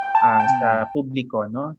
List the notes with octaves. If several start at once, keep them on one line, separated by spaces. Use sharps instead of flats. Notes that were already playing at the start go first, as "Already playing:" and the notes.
Already playing: G5
A5
G5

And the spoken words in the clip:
ah, sa publiko, no?